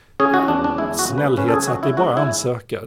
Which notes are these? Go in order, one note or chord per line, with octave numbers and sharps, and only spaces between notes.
C#4 G#4
F#4
E2 D4
D4
G#3 E4
F#4
C#3
B4
C#4 B4
A4
G#4
C#4 F#4
E4
G#3 F#4
E4